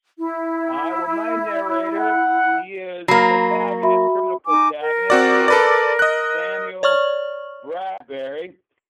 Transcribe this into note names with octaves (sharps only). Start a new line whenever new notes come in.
E4
F#5
F#3 A#3 B5 C7
F#4 E5 B5
D#4 G#5 D6
A#4
C4 F#4 D5
A4 B4 D5
D#5 F#6
C#5 D5 C#6 F6 F#7